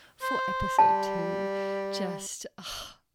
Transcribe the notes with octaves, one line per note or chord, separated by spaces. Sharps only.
C5
G3 A5